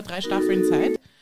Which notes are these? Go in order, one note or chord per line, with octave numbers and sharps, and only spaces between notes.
B3 D#4 F#4 A#4
A4
B3 D#4 F#4
A3